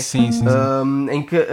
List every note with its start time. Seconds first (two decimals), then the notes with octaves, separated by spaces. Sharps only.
0.19 A#3
0.41 A#2